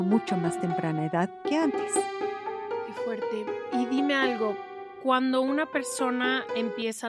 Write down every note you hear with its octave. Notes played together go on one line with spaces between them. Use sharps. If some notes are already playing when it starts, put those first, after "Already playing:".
Already playing: F4
G4
F#4
F4
F#4
G4
G#4
G4
G#4
G4
G#4
A4
A#4
B4
A#4
G#4
F#4
F#4
G4
C5
B4
A#4
G#4
B4